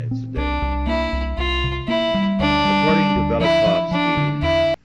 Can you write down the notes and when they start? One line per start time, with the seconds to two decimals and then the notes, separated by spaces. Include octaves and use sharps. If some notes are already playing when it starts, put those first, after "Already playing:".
Already playing: A#2
0.11 C4
0.37 C2 D4
0.62 C2
0.86 A#3 E4
1.13 C2
1.38 C2 F4
1.64 C3
1.88 A#3 E4
2.14 G3
2.39 D2 D4
2.65 G3
2.89 G3
3.15 D2
3.40 F3 E4
3.66 F3
3.91 F3 D4
4.17 D3
4.42 E2 E4